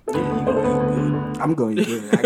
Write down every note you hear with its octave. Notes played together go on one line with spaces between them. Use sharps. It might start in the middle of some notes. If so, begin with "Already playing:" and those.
A4
D2 B3 B4
D2 B3 B4
D2 C4 C5
A4
D2 B3 B4
D2
D3
D2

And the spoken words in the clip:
Yeah, you gonna eat good. I'm going to eat good.